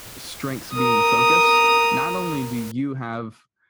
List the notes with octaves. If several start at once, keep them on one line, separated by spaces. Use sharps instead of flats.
A#4 D#6